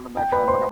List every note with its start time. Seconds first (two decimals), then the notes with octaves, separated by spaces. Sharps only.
0.17 G5
0.32 B4 B5
0.48 C5 C6